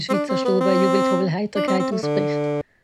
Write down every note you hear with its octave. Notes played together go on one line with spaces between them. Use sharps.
C4
D4
C4
B3
C4
D4
C4
C4
A3
D3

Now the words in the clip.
Schweizer Stuben Jubeltrubel Heiterkeit ausbricht.